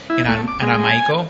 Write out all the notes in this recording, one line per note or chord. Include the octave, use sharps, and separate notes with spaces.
E4
A3
D6
G#3
G#5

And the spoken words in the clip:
in ar- aramaico